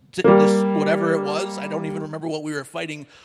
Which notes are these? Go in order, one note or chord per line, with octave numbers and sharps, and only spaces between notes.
G3 A#3